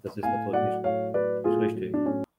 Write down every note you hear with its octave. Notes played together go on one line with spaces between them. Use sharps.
A2 F5 G#5
F#3 D5 F#5
A2 C#5 F5
F#3 B4 D5
A2 F4 G#4
F#3
D4
A2 C#4